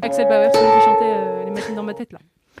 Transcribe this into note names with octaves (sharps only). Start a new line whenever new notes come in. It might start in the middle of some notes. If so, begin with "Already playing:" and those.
C#3
A4 A#4